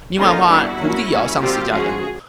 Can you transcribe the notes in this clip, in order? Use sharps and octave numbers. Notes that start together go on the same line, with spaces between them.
D3 F3 A#3 C#4 D#4 F4
G3 B3 D4 E4 F#4
F#3 A#3 C#4
G3 A#3 C#4
D#3 G3 C4 F4 G4
F3 G#3 C#4 F#4 G#4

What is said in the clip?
另外的话，土地也要上实价登录。